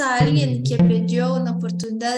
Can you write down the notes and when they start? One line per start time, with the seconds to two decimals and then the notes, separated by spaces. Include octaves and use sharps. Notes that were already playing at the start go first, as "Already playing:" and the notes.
0.20 D#3
0.35 C#3
0.49 B2
0.64 C#3
0.79 F3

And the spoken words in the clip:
a alguien que perdió una oportunidad